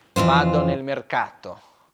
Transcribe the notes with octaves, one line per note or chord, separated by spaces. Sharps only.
F2 E3 F4 C5